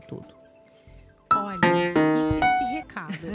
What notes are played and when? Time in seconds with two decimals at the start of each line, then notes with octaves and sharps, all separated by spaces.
1.31 E6
1.63 F3
1.96 D#3
2.42 F#5